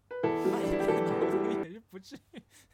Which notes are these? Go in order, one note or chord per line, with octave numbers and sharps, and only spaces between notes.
B4
E2 E4 A4
G3
D4
E2 E4
G4
E3 E4 A4
E2
E4 A4
G3